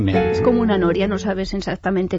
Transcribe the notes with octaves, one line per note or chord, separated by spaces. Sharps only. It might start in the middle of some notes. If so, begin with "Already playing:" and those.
F#2 F#3 A4 F5 F#5 G#5